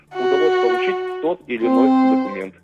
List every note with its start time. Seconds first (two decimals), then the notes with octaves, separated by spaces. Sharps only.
0.13 F#4
1.63 C4 C5